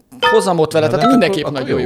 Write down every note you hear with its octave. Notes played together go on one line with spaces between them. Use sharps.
B4 A#5 D#6 A6
F5 E6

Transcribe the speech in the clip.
hozamot vele, tehát mindenképp akkor, nagyon jó.